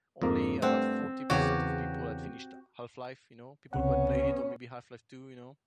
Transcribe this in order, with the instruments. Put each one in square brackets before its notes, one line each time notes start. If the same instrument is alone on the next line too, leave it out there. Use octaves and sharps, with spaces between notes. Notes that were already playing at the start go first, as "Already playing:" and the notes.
[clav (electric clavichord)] F2 G#2 A#3
[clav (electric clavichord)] G2 A3 F#5 [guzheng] C4
[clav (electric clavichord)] E2 C#3 C#5 [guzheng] F#4 G4
[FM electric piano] C#2 C3 F#5 [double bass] B3 C#4